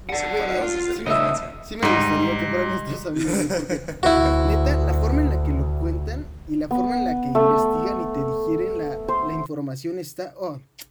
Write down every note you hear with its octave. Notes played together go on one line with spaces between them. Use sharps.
D5 F#5
F4
C#3 A3 D#5 E5
G#2 G3 D#4
D2 E4 F#4
B3
A3
C5